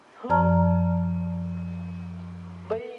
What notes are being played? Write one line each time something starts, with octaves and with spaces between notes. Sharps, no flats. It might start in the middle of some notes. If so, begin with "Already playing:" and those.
F#2 F3 D5 A5 A#5 F6